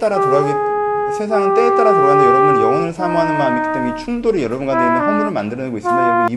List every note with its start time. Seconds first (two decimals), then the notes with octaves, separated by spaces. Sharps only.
0.15 G4
0.44 G#4
1.29 G4
3.00 D#4
4.71 E4
5.00 D4
5.85 F4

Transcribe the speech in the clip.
따라 돌아가기 세상은 때에 따라 돌아가는데 여러분은 영혼을 사모하는 마음이 있기 때문에 이 충돌이 여러분 가운데 있는 허물을 만들어내고 있습니다. 여러분 이